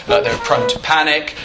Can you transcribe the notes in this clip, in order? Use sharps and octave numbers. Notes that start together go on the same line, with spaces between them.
G#4
B4
A#4
B4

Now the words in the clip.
Uh, they were prone to panic.